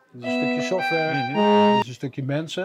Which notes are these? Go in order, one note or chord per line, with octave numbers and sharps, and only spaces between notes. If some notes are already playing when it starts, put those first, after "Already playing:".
B3 E5
G5
G#3 A#5